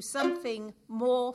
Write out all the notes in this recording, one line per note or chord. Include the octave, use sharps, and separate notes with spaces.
F4 D5 F5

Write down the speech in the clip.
something more